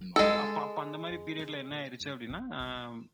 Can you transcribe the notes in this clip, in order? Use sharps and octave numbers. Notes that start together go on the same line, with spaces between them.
G#3 A4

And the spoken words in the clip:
அப்ப அப்ப அந்த மாதிரி பீரியட்ல என்ன ஆயிருச்சு அப்படின்னா